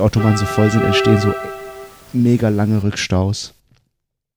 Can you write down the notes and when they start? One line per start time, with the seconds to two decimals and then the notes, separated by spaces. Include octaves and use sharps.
0.16 G4 E5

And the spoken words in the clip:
Autobahnen so voll sind, entstehen so mega lange Rückstaus.